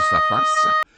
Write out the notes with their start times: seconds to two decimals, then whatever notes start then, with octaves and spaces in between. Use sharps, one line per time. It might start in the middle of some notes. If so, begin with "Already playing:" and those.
Already playing: D#5
0.56 D#5